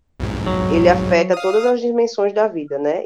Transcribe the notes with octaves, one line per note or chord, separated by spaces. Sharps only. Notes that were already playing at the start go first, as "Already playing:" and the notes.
B1 F2 G#2
F#3
F5 D#6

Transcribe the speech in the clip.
ele afeta todas as dimensões da vida, né?